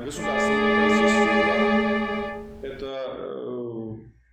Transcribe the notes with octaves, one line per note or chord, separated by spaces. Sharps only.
A3 G#4 D5